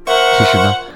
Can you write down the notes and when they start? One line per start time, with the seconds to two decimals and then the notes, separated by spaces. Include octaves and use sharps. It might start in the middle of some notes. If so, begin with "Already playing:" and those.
0.07 A#4 C5 E5 F#5 C#6